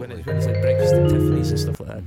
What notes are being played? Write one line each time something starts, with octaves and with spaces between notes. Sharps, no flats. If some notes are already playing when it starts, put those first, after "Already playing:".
G2 D#3 A#4
C5
C5
C5
F2 D3 F3 G#4
F4
D#4
F2 D3 F3 A#4
G#4